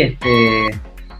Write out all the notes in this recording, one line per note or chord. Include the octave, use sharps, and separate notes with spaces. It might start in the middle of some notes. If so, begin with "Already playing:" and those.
C#6